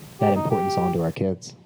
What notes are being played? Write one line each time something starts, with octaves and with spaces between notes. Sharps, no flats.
G4
D#4
G4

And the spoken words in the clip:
that importance on to our kids.